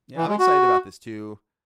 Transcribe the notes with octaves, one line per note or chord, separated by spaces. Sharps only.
E3
G#3
F#4